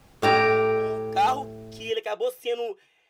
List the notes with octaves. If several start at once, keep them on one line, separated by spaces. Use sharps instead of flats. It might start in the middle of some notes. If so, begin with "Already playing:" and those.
A2 G4 A#5